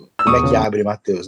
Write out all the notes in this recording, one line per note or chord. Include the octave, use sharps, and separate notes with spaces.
E6
E2 C#6 D#6
C#3